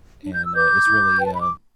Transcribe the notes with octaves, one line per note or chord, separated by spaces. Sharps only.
D4
G6
E6
B4 D6 G6
E4
B4 G5
A5
B5
D6